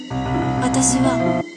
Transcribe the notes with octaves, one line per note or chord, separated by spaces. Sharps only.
C2
C2
C2
C2
C2
B2
E4
F3